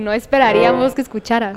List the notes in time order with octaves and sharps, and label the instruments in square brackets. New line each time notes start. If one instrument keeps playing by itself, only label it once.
[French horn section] C3 D#3 F3